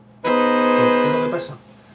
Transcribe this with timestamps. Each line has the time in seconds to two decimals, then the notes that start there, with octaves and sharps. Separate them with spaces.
0.25 B3 D#4 G#4 B4 C5